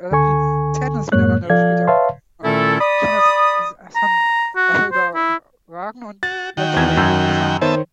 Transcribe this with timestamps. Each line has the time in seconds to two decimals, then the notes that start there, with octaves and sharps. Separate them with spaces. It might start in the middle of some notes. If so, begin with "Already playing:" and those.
0.11 C#2 D3 A4 G#5 C#6
1.12 F#2 A2 G#3 A#3 C#5 F#6
1.50 F3 A4 D5 F5 G#6
1.87 B4 C#5 E5 F5 A5 C6
2.44 A#2 D#3 A3 C#4 E4 A4
2.80 D5 B5 D#6
3.95 A#5
4.56 F#4
4.92 C5
5.15 E4
6.23 F#4 A6
6.57 D#3 F#4 G5
6.76 E2 F6 G#6
6.97 F#2 E6 G6
7.61 D#3 B3 C5 C#5 E5 A5